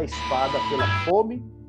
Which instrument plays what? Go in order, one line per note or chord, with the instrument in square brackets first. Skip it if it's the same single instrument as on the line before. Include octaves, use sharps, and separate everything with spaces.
[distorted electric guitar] D#2 A2 [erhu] B5
[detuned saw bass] G2 [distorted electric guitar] B4 G5 [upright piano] E6 G#6